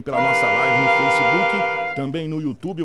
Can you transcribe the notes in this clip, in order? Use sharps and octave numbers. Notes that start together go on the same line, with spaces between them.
G4 A#4 B4 F5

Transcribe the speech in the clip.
pela nossa live no Facebook, também no YouTube.